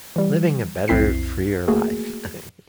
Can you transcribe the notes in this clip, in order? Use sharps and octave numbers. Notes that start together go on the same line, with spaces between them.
E3 G3
B1 F2 C4 E4 B6 C7
A3 A#3 F#4 G#4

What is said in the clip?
living a better, freer life.